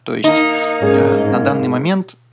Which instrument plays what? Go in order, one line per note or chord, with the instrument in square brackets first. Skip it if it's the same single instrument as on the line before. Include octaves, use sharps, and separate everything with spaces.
[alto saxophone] A#3 [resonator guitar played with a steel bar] D#4
[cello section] G#2 [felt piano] C#4 G#4 A#4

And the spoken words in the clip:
То есть, э, на данный момент,